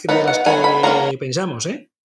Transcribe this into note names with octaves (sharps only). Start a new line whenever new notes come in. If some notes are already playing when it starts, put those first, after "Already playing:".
F#3 B3 D#4 B4
F#5
F#3 B3 D#4 G#5
B5
F#3 A#3 C#4 A#5